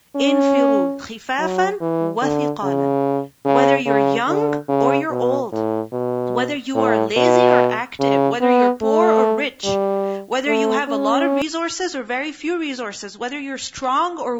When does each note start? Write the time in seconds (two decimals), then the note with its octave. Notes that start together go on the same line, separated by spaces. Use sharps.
0.16 C#4
1.39 F#3
1.81 E3
2.22 D3
2.63 C#3
3.45 C#3
3.86 C#3
4.27 D3
4.69 C#3
5.10 B2
5.52 A2
5.93 B2
6.75 A2
7.17 B2
8.00 C#3
8.41 B3
8.82 A3
9.65 G3
10.48 A3
10.88 C#4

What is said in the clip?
khifafan wa thiqalan. Whether you're young or you're old, Whether you are lazy or active, whether you're poor or rich, whether you have a lot of resources or very few resources, whether you're strong or